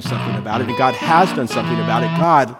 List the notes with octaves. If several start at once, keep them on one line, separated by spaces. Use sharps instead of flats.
B1 E2
G#2
B4
A#3 D4
E2 G#4
E3